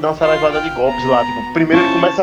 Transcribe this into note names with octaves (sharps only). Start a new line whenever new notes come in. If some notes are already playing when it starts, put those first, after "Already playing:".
F4 C6
G5 F6
B3 A#5
C#4 E4 F4 C5 A5 C#6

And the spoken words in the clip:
dar uma saraivada de golpes lá. Tipo, primeiro ele começa